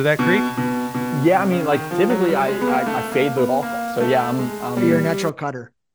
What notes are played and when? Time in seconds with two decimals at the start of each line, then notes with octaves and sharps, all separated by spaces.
0.19 B2
0.57 B2
0.94 B2
1.34 C3
1.52 C#3
1.72 D#3
1.91 F3
2.10 F#3
2.29 G3
2.48 G#3
2.61 B3
2.67 A#3
2.86 A3
3.12 A#3
3.36 B3
3.62 A#3
4.00 A3
4.39 G#3
4.77 G3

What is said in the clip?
of that creek? Yeah, I mean, like typically I, I I fade the golf ball. So yeah, I'm I'm you're a natural cutter.